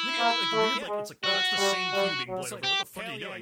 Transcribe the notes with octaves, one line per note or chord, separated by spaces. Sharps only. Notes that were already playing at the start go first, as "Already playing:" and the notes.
Already playing: E4
A#3
A3
G#3
G3 F#4
G3
G3
F#3
G4